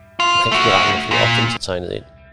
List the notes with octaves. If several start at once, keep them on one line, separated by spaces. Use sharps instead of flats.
F4
A3 F#4
A#2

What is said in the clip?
Omkring spiralen er flere opfindelser tegnet ind,